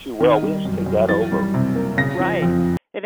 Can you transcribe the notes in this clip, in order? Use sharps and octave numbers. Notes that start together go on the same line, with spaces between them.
D#3
G3
F#2
F#2
E3 A6
G3
C3
A#3
C#3 A#6
F3
F2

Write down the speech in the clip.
too well. We have to take that over. Right. And